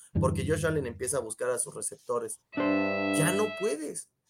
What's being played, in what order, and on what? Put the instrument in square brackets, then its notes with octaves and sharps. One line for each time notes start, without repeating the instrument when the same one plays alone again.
[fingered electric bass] E2 G2 D3 E3
[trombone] G2 [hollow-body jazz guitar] D4 C5 [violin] E5